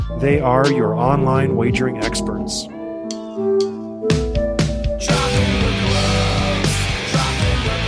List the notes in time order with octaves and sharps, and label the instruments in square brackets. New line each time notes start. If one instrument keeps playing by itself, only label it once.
[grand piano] E3 [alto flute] D5
[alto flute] B4
[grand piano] E3
[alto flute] A4
[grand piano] E3
G3
[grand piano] E1 [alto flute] E4
[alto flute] G4
[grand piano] D2
[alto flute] E4
[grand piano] E1
D2
E4
A3
[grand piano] A2 [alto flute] G4
[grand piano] E4
[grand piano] B3 [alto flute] A4
[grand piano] A2 [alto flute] D5
[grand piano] A2 [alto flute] D5
[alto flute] D5
[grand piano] G3
[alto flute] B4
[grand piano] G2
G2
[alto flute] D5
[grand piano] E3 [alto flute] B4
[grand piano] G2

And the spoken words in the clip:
They are your online wagering experts.